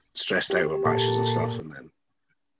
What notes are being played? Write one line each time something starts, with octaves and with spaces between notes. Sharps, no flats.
G4
A#2 A4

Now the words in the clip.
stressed out with matches and stuff, and then